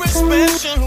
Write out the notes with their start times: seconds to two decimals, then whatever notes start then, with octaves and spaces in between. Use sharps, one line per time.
0.15 E4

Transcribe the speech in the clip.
a special